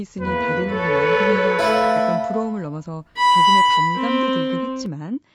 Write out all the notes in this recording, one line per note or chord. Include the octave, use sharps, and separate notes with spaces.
E2 A#3 B4
A4 B4 C#5
A3 E4 F5 B5
B5
C4